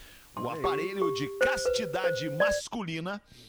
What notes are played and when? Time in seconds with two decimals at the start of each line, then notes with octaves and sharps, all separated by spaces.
0.37 C6
0.64 G4
1.02 G4
1.41 C5
1.65 B4
2.04 C5
2.40 D5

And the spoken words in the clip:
O aparelho de castidade masculina,